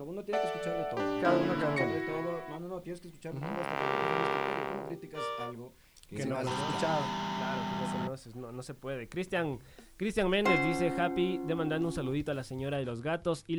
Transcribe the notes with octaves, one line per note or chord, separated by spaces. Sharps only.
A4 D5 E5 F#5
D4 G4
D3 A#3 C#4 E4
E4 F#4 A#6 C#7
C#2
G4 A#4
A#4 D5
E2 G3
C#4 F4 C5 F#5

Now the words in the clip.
Uno tiene que escuchar de todo. Cada uno, cada escuchar uno. de todo. No, no, no, tienes que escuchar de Ujú. todo hasta para que te formes criterio. ¿Cómo criticas algo que, que no has has escuchado? Claro, que no Exacto. conoces, no, no se puede. Cristian Cristian Méndez dice, Happy, de mandando un saludito a la señora de los gatos y